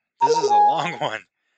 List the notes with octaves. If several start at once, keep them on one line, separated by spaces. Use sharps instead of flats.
A#5
A#4
A#5
G#4
G#5